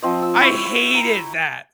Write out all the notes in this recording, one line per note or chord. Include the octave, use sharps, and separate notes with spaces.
F3 C4 D#5
E6
E4 C#5 G5
C#6
G5 A#5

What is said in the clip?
I hated that.